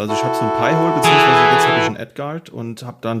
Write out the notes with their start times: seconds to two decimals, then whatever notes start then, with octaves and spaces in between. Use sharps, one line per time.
0.08 E4 F#4 A4
1.04 E3 G#4